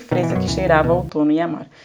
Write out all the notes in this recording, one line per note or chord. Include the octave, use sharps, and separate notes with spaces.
B2 D#3
E3
B2
F#2 F#3
C#2 E3
C#2
B2